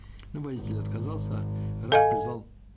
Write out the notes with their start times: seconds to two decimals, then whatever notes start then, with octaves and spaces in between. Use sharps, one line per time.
0.57 G#1
1.92 A4 D#5 F5 G#5